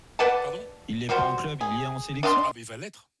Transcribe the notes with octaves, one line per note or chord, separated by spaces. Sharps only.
B4 D5 F#5 A5
F3 G3 F#4 C5
G#4
D4 D#5 F5 C6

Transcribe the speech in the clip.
Pardon? Il n'est pas en club, il y est en sélection? Ah, mais il va l'être.